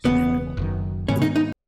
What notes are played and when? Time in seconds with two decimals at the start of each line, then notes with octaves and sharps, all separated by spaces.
0.04 E1 E2 C#3 B3
0.57 F#1 F#2 D#3
1.08 G#2 D#3 G#3 B3 C#4
1.22 D#4
1.36 D#4